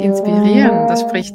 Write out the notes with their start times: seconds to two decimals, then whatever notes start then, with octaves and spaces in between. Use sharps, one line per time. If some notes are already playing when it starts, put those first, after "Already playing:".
Already playing: G3
0.23 G#3
0.63 A#3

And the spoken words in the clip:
inspirieren. Das spricht